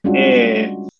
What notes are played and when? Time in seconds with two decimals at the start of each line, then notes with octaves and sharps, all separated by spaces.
0.04 G3 G#3 C#4 D4 F4 F#4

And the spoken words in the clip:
eh,